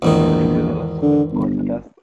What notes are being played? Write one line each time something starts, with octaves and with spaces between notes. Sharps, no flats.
A#1 E2 G#2 D#3
D3
G1